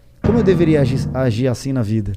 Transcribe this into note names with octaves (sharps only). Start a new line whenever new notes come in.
G1 E2 A#3